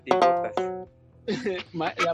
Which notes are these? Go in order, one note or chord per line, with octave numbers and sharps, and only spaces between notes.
F#3
F3
F#3